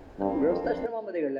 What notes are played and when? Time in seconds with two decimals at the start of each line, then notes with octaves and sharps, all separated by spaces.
0.19 G2 C4
0.27 A#3
0.34 C4
0.49 F2 C4
0.64 D4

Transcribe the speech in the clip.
गृहस्थाश्रमामध्ये घडला.